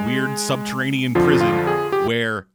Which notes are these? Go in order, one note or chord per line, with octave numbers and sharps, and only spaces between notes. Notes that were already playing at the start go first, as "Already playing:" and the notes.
Already playing: G#3
F2 D3 F3 F4
F4
G#4
G4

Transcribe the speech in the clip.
weird subterranean prison where